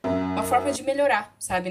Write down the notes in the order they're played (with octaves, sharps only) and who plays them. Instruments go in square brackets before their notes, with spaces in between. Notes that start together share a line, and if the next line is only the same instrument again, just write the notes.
[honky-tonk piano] F#2 E5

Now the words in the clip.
uma forma de melhorar, sabe?